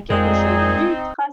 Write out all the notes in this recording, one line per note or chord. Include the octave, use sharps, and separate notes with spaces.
F2 A#2 G#3 C4 D#4 G#4